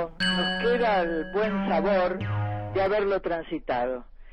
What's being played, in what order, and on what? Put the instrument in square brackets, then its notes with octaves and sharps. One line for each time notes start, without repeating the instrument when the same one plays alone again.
[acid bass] F#3 [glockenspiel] G6 G#6 F#7
[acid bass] G3
G#2